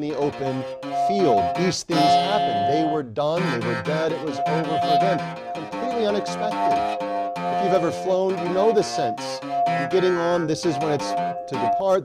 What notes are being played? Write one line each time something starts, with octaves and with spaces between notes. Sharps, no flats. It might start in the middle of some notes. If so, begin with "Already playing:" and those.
A#2
G#2
A#2
C3
C#3
C#3
C3
C3 E3
C#3 F3
C3 E3
C3 E3
C3 E3
C3
C#3
C3 E3
C#3 F3
C#3 F3
C3 E3
C3 E3
A#2
G#2
G2
G#2
G2
F2
G2
G2
G#2
G2
F2
A#2
G#2
G2
A#2
C3
C#3
C3 E3
C3
A#2
G#2
G2
F2
G2